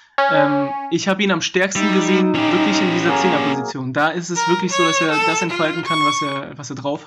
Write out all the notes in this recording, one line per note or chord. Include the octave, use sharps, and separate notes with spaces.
C#4
G3 D#4 E4
C#4 G4
F#3 A#3 G#4
A#4
C#5
A4
F4
C#6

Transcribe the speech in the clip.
Ähm, ich habe ihn am stärksten gesehen, wirklich in dieser Zehnerposition. Da ist es wirklich so, dass er das entfalten kann, was er, was er drauf